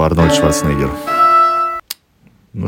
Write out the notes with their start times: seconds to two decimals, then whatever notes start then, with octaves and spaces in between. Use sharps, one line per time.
0.19 D3 C#4
1.07 F4 E5